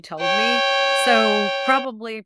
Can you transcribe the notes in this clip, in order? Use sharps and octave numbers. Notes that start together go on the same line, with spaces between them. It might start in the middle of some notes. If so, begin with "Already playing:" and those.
C#5 G5